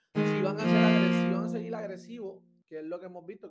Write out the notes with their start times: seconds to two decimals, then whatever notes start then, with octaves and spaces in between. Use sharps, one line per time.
0.15 D#3 G#3
0.61 F3 A#3